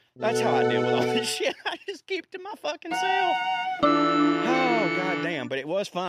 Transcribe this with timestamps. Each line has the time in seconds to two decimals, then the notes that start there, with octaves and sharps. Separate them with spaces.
0.18 B2 A4 F#5
2.91 F#5 A#5
3.83 E3 D4 E4 F4 A4 E6
4.52 C#7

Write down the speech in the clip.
That's how I deal with all this shit. I just keep to my fucking self. Oh, goddamn. But it was fun.